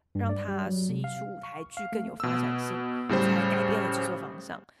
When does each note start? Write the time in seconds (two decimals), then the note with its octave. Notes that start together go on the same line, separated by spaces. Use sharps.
0.15 G2
0.29 D5
0.48 G3
0.66 F#3
0.89 C3
1.04 F5
1.43 C#6
1.77 F5
1.92 A3
2.20 B2 E6
3.09 A2 C#3 G3 C5